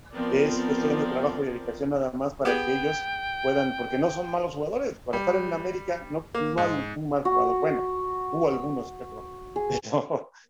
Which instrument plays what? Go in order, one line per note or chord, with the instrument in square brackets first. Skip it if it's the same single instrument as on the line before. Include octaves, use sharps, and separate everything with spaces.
[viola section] F3 B3 C4 A#4 D5
[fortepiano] B3 G4 G#4 [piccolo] G5
[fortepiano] G3
A#3
G#2
[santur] F#4
G#4